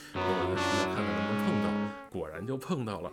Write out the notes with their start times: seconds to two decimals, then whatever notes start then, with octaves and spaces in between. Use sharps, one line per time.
0.15 F#2 F#3 B3
0.56 F#2 F#3 D4
0.96 G#2 G#3 C#4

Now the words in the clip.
那我再去那儿看看能不能碰到。果然就碰到了。